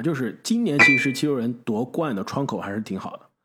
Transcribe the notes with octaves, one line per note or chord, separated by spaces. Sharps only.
B6 D7 D#7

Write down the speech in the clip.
就是今年其实七六人夺冠的窗口还是挺好的。